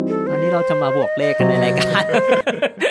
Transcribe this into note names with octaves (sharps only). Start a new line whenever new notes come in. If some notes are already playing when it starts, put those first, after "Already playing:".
Already playing: E3 G3 C4 D#4 F#4
A4
C5
D#5
D#5
C3 F#3 C4
C5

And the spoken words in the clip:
วันนี้เราจะมาบวกเลขกันในรายการ